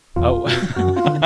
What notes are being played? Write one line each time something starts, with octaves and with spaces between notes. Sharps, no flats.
E2 F4
B2
F#2 F#4
F4
D3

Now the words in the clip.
Oh,